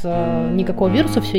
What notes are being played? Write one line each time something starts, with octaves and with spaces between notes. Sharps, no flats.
A#2
G#2